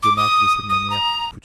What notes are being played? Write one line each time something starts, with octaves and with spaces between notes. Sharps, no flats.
D6
D#6
D#6
A#5